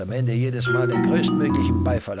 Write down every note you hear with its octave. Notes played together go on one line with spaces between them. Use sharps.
B2
F4 F#4 F6
F#3 G3 A#3 E4
D#4
F2 C#4 B5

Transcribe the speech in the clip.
am Ende jedes Mal den größtmöglichen Beifall